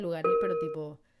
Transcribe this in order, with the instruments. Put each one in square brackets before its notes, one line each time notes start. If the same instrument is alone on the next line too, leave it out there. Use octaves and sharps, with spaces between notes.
[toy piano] A#4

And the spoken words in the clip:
lugares, pero tipo,